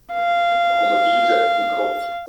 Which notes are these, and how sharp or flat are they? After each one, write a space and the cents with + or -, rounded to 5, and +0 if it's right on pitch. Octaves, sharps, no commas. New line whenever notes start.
F5 -15